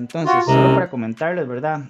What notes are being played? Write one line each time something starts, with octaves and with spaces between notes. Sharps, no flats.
F4 F#4
C2 C3 G#3 C4 C#4 A#5